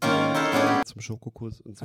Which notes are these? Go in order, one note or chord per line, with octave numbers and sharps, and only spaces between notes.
D#3 A#3 C#4 F4
D#4 E4 A4 F5
G#3 B3 C#4 D4 G#4
G4